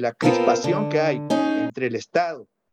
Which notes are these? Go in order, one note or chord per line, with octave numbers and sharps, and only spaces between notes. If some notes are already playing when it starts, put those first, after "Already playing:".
B3 C4 D#4 F4 A4 A#4
D3
C#4 D#4 G#4